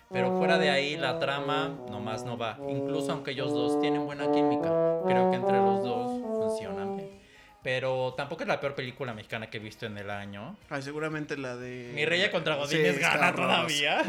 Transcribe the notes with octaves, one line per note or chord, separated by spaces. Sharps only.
F#3
E3
C#3
B2
C#3
D3
D3
E3
F#3
G3
B3
A3
G3